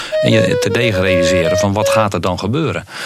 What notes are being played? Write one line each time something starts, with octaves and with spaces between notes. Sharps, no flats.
D#5
C#5
B4
A#4
C#5
C#5
C#5
D#5
C#5